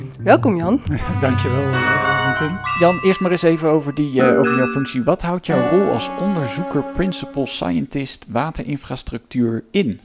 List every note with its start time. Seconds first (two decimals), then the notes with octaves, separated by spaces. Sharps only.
1.01 B3
1.72 G#2 F#4
2.04 F#5
2.64 C6 D6 B6 E7 F7
4.19 A#3 G4 E6 F#6
4.44 D6 E6 F#6 G#6 D#7 E7
5.50 F#3 C#4 D4 F#4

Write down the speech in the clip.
Welkom Jan. Dankjewel uh, Els en Tim. Jan, eerst maar eens even over, die, uh, over jouw functie. Wat houdt jouw rol als onderzoeker, principal scientist waterinfrastructuur in?